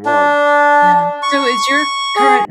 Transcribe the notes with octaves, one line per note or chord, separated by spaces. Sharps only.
D4
C#6
G#4